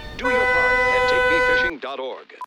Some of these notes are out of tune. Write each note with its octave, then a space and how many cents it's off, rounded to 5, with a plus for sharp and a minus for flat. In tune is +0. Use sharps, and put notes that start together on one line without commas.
C4 -35 B4 +20